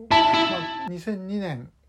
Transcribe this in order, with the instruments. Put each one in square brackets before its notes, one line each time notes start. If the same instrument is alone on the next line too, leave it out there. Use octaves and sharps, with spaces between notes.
[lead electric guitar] E4 [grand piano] A5
[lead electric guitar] E4